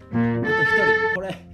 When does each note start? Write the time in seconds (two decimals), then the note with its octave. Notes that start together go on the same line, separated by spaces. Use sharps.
0.13 A#2
0.46 A4